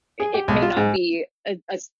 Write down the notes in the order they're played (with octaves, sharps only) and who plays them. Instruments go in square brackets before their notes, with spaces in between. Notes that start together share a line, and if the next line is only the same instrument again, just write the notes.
[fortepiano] G#4
G4
B1
F4
G#2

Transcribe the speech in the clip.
it, may not be a, a,